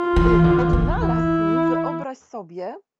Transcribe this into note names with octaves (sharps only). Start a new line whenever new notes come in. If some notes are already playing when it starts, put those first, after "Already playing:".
Already playing: F4
E3
D3
E3
E4